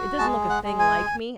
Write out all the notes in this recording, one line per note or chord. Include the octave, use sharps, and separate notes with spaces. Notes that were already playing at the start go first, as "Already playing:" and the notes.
Already playing: F#4
G#3 A5
F#5
G#3
G#5